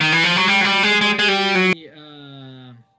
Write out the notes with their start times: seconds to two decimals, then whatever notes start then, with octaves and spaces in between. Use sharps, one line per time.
0.01 D#3
0.12 E3
0.24 F3
0.36 F#3
0.48 G3
0.61 F#3
0.65 G3
0.83 G#3
1.01 G#3
1.19 G#3
1.28 G3
1.55 F#3